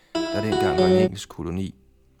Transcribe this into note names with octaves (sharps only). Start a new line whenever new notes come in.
E4
F#4
F#3